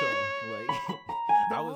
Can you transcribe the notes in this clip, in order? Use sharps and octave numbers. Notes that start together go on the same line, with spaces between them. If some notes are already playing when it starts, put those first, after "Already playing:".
Already playing: C#5
B5
B5
A#5
G#5